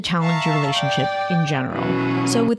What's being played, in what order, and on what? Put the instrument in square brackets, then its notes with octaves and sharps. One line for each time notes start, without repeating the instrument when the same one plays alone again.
[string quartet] E5 F5 A5 A#5 C#6
D5 G5
B2 E3 F#3 C#4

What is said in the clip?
challenge your relationship in general. So, with